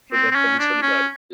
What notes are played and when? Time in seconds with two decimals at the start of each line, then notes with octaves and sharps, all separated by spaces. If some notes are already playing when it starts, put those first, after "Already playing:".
0.12 C4
0.31 C4
0.35 C#4
0.59 D4
0.82 C#4